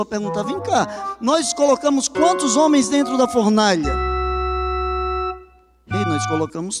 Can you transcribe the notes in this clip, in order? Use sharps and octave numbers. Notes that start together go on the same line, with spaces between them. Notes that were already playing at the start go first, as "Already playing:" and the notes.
E3
C#4
G2
G#3
G4
F5
F#3 C#5 C6
F5 F#5 D#6
C2 F#4 E6 B6
G#2 F#5 D6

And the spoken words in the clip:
a perguntar: vem cá, nós colocamos quantos homens dentro da fornalha? Rei, nós colocamos